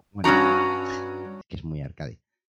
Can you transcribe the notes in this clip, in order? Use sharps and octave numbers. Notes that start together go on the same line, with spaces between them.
G2 C#4 D4 F#4 A#5